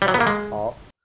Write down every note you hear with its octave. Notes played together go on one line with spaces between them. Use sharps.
G3
F#3
B3
A#3
G#3